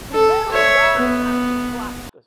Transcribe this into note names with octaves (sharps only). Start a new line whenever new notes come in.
A4
C#5 E5
B3